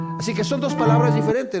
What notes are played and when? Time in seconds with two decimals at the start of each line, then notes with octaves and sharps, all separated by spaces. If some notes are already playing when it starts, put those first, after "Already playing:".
Already playing: E3 E4
0.70 D4
0.78 D#4
0.85 D3 D4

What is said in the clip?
Así que son dos palabras diferentes.